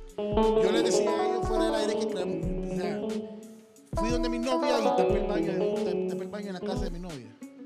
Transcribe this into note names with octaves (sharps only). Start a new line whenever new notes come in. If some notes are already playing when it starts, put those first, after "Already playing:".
G#3
A3
A3
F#3
E3
F#3
G#3
E4
F#4
F#4
E4
D4
G#3
A3
F#3
E3
F#3
F#3
F#3
G#3
A3
E4
E4
D4
C#4
B3
F#3
G#3
F#3
E3
F#3
G#3
A3
F#3
G#3
B3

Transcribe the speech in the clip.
Yo les decía a ellos fuera del aire que creamos, o sea, fui donde mi novia y tapé el baño de mi- ta- tapé el baño en la casa de mi novia.